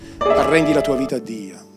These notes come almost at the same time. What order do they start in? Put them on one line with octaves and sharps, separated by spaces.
D5 G#4 E5